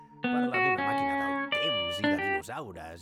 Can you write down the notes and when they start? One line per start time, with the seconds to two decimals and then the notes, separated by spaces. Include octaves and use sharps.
0.24 B3
0.54 F#4
0.78 C#4
1.52 D5
2.04 D4
2.19 G4